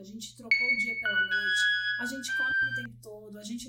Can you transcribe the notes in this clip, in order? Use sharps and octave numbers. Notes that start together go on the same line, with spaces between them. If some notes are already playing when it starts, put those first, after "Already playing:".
C#7
F#6
G#6
G6